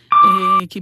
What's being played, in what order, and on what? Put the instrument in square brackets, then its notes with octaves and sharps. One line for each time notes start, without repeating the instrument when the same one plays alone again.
[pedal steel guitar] D6